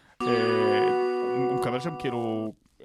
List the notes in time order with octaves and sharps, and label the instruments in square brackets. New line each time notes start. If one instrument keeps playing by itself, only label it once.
[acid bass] B3 [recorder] F#4 [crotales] D6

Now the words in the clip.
אה, הוא מקבל שם כאילו